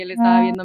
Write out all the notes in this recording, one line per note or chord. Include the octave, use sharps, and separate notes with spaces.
A#3